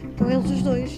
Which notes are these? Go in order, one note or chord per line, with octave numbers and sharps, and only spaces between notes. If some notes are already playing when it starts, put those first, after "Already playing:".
D#1 G2 F#3 G#3